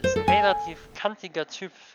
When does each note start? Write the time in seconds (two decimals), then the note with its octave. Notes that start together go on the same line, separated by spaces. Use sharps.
0.04 C5
0.16 A4
0.28 G#5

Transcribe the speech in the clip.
Ist ein relativ kantiger Typ,